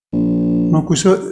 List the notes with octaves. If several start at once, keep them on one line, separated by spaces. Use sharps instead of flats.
A#1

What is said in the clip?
no kui see